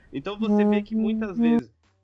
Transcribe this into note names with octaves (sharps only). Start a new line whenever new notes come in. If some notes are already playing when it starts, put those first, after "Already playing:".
A3
G#3
A3
A#3